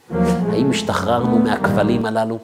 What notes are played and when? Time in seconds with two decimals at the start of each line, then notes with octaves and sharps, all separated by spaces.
0.11 D#2 F3 F#3 A#3
0.41 A#1 G#3 A3
0.82 F#2
1.18 D2 A3 B3
1.59 C2 F#2 A#2 D#3 G3 A#3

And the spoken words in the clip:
האם השתחררנו מהכבלים הללו?